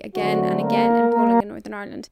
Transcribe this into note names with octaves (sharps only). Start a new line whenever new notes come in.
D3 F#3 A3 C4 F#4
A#3 A#4
A#3 A#4